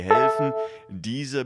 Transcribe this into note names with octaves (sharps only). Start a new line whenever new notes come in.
A4 E5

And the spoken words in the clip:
helfen, diese